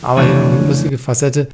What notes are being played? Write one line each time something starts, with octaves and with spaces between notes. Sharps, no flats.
F2 C#3 E3 A3 D4 C#5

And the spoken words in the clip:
Aber hier noch eine lustige Facette.